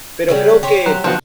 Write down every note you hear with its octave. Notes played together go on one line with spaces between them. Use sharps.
C#3 F#3 G3
G4 C5 C#5
F#3
D#3 F3 B3 F#4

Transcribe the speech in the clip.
pero creo que